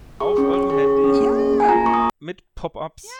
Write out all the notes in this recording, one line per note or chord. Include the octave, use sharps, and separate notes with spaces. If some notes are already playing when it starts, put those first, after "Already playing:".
G#4 C#6
C#4 C#6
C#4 C#6
G#4 C#6
G#4
C#4
A#3
G#4
A#3
G#5
F4 A#5
A#3 C#6
D#6